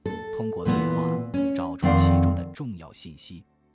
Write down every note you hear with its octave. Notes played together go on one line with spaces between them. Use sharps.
A4
A#2 E3 B3
C#4
F2 D#3 C4 D5 F5 F#5